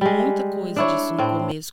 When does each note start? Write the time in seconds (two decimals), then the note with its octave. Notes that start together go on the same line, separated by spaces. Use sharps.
0.01 G3 G#3
0.76 D4 E4 C#5
1.18 A2 C4